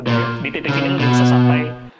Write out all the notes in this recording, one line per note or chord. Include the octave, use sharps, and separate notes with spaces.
A#2
C#3
B2